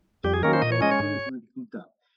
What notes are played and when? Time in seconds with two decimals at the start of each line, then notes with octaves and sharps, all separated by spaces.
0.24 F2 G4
0.34 G#4
0.43 D#3 A#3 C#4 A#4
0.53 C5
0.62 A#2 D#5
0.72 C#5
0.81 G#3 C#4 D#5
0.91 C#5
1.00 G#2